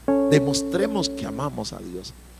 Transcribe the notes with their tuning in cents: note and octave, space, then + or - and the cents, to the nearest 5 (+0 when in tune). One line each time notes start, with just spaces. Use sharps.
C#4 +0 A4 +0 C#5 -5